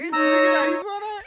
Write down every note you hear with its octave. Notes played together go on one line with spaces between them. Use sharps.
D#4 C#5 A#5 E6